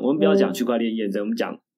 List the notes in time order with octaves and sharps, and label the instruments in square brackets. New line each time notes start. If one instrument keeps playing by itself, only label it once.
[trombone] G3